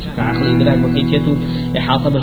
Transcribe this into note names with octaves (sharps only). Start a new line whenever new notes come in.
B2 E3